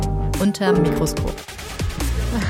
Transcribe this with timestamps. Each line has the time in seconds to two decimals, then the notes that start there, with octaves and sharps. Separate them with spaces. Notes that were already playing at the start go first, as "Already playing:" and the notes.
Already playing: D#3 G3 A#3
0.66 G#4
0.72 D3 G3 A#3 A4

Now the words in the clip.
Unterm Mikroskop.